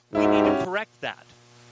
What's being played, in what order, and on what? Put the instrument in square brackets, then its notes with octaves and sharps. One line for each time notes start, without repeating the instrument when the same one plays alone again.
[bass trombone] G#2 [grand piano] E4
[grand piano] F#4
G4
C#4